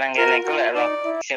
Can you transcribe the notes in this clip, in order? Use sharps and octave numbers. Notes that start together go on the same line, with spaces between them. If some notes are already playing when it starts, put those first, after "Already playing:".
F4 A#4
F#4
F4
F#4
F4
D#4 D5
E4